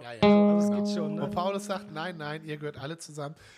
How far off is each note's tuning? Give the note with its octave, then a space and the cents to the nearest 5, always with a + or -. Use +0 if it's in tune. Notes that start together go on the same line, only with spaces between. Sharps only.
G#3 -15